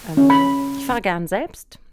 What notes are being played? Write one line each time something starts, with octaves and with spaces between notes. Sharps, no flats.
C#4
B5